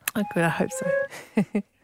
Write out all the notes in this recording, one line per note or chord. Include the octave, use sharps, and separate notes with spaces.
G#5
C5
C#5